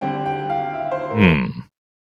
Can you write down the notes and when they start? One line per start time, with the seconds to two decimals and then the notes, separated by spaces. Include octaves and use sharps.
0.01 D3 G3 C4 G5
0.26 G5
0.50 F5
0.73 E5
0.91 C5
1.10 A#4